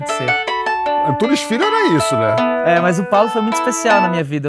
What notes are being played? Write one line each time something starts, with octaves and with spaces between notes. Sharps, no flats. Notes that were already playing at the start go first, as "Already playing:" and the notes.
Already playing: D4
A4 E5
F#5
F#4 B5
A5
D4
D4
A4 B5
E4
B3
B3
A4
E4
B3 A5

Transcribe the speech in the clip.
de ser. Antunes Filho era isso, né? É, mas o Paulo foi muito especial na minha vida.